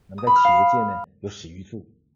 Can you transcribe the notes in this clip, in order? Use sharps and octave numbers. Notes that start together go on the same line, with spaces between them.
D#6
B5
F6
F5